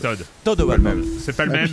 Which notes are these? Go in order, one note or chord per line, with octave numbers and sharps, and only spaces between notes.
F4
D3
E4